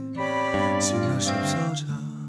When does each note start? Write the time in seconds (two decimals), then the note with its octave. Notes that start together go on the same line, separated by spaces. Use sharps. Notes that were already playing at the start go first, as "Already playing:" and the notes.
0.18 G4 C#5 D5 B5
0.54 G2
0.91 F4
1.25 B2 A3 C4 F5